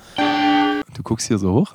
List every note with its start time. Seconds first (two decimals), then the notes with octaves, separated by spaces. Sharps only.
0.18 D4 G#4 G5 G6